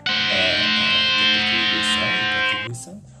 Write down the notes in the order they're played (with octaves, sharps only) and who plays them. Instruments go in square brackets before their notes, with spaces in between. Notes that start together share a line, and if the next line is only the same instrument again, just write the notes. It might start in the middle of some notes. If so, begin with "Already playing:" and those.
[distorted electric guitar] C5 F#5